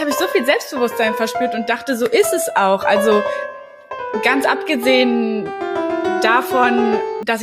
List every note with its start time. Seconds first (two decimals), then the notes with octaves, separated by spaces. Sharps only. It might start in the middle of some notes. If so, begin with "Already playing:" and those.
Already playing: D5
0.11 C5
0.18 C#5
0.76 C5
0.91 A#4
1.06 B4
1.35 F5
2.23 E5
2.82 D5
2.96 C#5
3.11 C5
3.26 C#5
3.91 C5
3.99 B4
4.14 A4
4.29 G4
4.83 G#4
4.87 G4
5.46 G4
5.61 F4
5.75 E4
5.90 F4
6.05 F#4
6.51 F#4
6.63 G4
6.78 G#4
6.92 A4